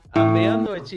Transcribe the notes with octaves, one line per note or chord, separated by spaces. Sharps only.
A2